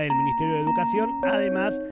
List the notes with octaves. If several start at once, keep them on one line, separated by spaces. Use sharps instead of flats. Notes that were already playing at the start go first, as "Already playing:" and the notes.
A#3 A#5
C#4
A#3 A#5
C#4
C4 C#5
D#4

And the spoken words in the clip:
del Ministerio de Educación, además